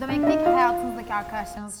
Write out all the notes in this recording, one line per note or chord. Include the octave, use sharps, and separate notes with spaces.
D4 D5
E5
D#4 D#5
F4 F5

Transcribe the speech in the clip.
demek değil ki hayatınızdaki arkadaşlarınızı